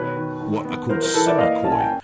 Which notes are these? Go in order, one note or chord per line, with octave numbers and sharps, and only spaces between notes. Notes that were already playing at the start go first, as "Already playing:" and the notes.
Already playing: B2 D#3 B4 C#5
D#3
D#3
B3
E3 A#4 C5
A#4 C5
E3 A4 B4
D5 E5
A#3 D#5 F5
C#4 A5
G#5
G5